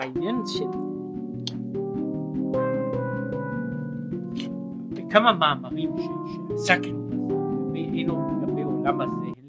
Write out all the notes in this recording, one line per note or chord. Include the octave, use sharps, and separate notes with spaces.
E3 F4
G3 B3 D4
E3 F#4
G3 B3 D4
B2
G3 A#3 C#4
B2
G3 A#3 C#4
D#3 G4
G3 C4 D#4
D#3
G3 C4 D#4
B2 C5
G#3 C#4
B2 B4
G#3 C#4
D3 B4
F#3 A#3
D3
F#3 A#3
F#3 F4
A#3
C#4
F#3
A#3 C#4
C#3 E4
F#3
B3
C#3
F#3 B3
D3 D#4
E4
F3 G#3
F4
D3
F3 G#3
A#2 G#4
F#3 B3 D4
A#2
F#3 B3 D4
D#3 G4
G#3 C4
D#3
G#3 C4
D3 E4
G3 B3 D#4
D3 F#4
G3 B3 D#4
C#3 F4
A3
F3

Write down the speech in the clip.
העניין של בכמה מאמרים ש, שעסקנו בזה לגבי אינו לגבי עולם הזה הן